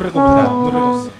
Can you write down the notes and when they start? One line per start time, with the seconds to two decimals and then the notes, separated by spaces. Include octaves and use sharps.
0.15 C#4
0.43 B3
0.71 B3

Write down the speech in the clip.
recomendado, contratos. muy recomendado.